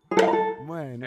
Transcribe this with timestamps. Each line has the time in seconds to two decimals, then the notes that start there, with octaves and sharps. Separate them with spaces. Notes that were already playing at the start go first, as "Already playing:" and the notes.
0.11 G#4
0.17 A4
0.22 F5
0.28 A#5
0.33 A4